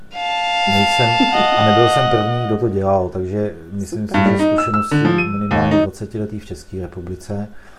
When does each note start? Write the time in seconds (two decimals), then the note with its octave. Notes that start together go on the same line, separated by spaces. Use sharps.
0.15 F5 A5
1.30 D#5 F#5
4.14 G2
4.26 G3
4.39 D#4
4.58 E6
4.74 E6
4.91 D3
5.05 F3
5.18 D#7
5.51 D#2
5.71 D#4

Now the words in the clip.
Nejsem, a nebyl jsem první, kdo to dělal, takže myslím Super. si, že zkušenosti minimálně 20 letý v České republice